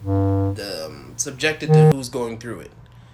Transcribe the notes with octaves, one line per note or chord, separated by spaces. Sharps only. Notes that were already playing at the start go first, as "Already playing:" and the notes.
G2
D#3